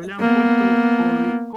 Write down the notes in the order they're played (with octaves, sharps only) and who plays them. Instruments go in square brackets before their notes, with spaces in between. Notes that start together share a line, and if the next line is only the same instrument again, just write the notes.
[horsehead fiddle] A#3 B3